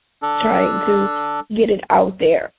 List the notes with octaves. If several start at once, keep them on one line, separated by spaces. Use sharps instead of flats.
D4 A4